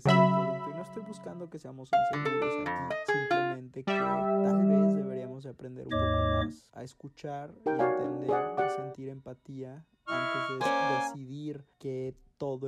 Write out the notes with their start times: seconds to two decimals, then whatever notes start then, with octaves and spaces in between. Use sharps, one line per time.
0.05 C#3 F#3 E5 B5
1.93 F5
2.13 D3
2.25 A4
2.42 D4
2.66 F2
2.90 D#5
3.08 G#4
3.31 F4
3.87 G3 E5
5.91 D#2 G#2 C#5 D#5 D6
7.66 D#4 G4 A#4 G5
7.79 F#4 C#5 D5 F5 G#5
8.04 D4
8.29 G#4 D5 F#5
8.57 G4 D5 F#5 D6
10.08 E4 D#5 C#6 F6
10.61 A#3 C#4 C5 D5 G#5 D6